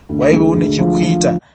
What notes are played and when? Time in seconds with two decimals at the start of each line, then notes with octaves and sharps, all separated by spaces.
0.09 D2
0.33 G#3
0.55 D2
0.79 F3
1.02 F3